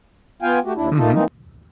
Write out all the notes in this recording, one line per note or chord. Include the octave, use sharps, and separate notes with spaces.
B3 F4 F5 G5 G#5
A3 F#4 G4
D#2 D4 E4
A3 A#3 D#4 F4 A4
E3 A#3 C4 D#4